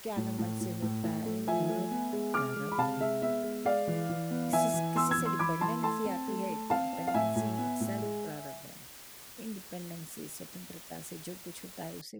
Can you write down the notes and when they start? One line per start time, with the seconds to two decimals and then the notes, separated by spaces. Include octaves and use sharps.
0.16 A2
0.38 A2
0.60 A2
0.82 A2
1.03 A2
1.26 A3
1.47 F3 E5 G#5
1.69 A3
1.91 B3
2.13 G#3
2.34 G#3 D6 F6
2.56 G#3
2.72 B5
2.78 C3 F5 A5
3.00 G#3 E5
3.21 B3 E5
3.44 G#3
3.65 G#3 D5 F5
3.87 E3
4.09 E3
4.30 B3
4.53 E3 E5 G#5
4.74 E3
4.96 B3 C6 E6
5.11 E6 G#6
5.18 E3
5.25 C6 E6
5.39 E3 B5 D6
5.61 E3 A5 C6
5.83 A3 A5 C6
6.05 C4
6.28 A3
6.49 A3
6.70 C4 F5 A5
6.93 C4
7.07 F5
7.14 A2 E5 G#5
7.36 A2
7.58 B3
7.80 A2
8.02 G#3